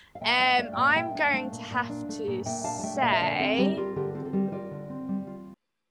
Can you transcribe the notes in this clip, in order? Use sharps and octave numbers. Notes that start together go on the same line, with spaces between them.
F5
A#2 E5 G5
D4 E5 G5
A3 D5 F5
G5
A#2 D5 F5
A#2 E5 G5
D4
A3 F5 A5
A#2
A#2
D4
A3
A#2
A#2 E5 G5
D4 F5 A5
A5
A3 E5 G5
A#2 D5 F5
E5
D3 D5 F5
C4 A4 C5
G3 G4 A#4
F4 G4 A#4
D3 G4 A#4
C4 F4 A4
A4
G3 G4 A#4
C5
F4 A#4 D5
D3
C4
G3
F4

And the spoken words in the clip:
Um, I'm going to have to say.